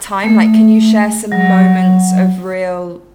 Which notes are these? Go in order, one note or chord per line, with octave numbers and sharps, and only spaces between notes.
A3
F#3